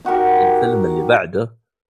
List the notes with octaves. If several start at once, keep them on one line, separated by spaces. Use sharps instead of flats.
D#4 F#4 G4 A#4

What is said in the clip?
للفيلم اللي بعده